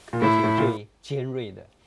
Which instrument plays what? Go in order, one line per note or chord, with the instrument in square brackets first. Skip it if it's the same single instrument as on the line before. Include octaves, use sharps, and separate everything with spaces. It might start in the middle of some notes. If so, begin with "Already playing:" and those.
[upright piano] A#2
[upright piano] A2 [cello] E4
[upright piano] A2
A#2